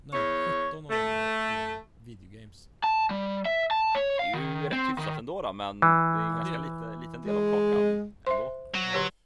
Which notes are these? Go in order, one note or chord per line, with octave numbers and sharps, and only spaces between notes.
E2 C#5
A3
A5
G3
E5
A5
C#5
F5
D#3
C4
D#3
E3
G#3
C5 E5 C6
F#3
D3 G4 C#5